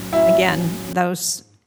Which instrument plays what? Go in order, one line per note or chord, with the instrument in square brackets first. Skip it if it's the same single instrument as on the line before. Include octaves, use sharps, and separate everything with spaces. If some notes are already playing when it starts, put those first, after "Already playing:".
Already playing: [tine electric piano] A2 F#3 C#4
[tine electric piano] A2 F#3 C#4 [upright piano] E4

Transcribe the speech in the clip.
Again, those